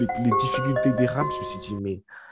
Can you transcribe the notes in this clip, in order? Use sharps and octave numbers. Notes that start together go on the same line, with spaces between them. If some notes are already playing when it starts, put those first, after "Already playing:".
Already playing: C5
F#5
G4
C5
D#5
D#5
F#4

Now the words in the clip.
les, difficultés des Rams. Je me suis dit, mais